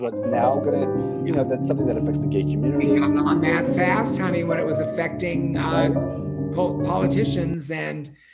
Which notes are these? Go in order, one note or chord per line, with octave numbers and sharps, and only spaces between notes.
G#2 C5
C#5
D#3 G3 D5
D5
G#2 C#5
B4
D#3 G3
G4
C#2
C#3 F3
C#2
C#3 F3
D2 D#4
D3 F#3
D2
D3 F#3
G2 D4
D#4
D#3 G3
D4
G2 D#4
E4
D#3 G3
F4
E2 B4
C5
C#3 E3 G3 C#5
C5
E2
C#3 E3 G3
A2 C#5
F#3 D5
A2 D#5
F#3
D2
C#3 F3
D2
C#3 F3
F#2 D5
D3 G3
F#2
D3 G3
D2 C#5
C#3 E3 G3
D2